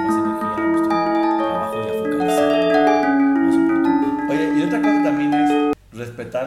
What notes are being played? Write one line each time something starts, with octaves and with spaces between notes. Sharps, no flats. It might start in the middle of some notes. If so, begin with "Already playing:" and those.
Already playing: E4 A5
A3
A3
A3
E4
A3
A3 G#5
E4
G#5
A3 A5
G#5
A3 C#5
A3
A4
A4
D4
A4 F#5
E5
D4 D5
E5
A4
E5
D4 F#5
G#4 G#5
C#4
C#4
E4
E4
C#4
D4 A5
G#4
D4
D4
D4
D4
D4 G#5
D4
D4
D4 F#5
A4